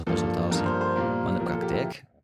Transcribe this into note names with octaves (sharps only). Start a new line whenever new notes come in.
G2 F3 A#3 A4
G2 F3 A#3 A#4
C5
C5
A#2 G3 A#3 A#4
A#2 F3 A#3 A#4
A4
G4
E4